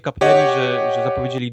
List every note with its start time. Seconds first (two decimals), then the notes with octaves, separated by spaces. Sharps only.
0.21 G4 C#5 D#5 F#5